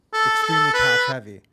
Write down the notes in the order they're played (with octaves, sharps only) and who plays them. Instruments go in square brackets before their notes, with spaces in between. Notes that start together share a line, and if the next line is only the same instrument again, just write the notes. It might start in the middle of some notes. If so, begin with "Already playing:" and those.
[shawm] A4
A4
B4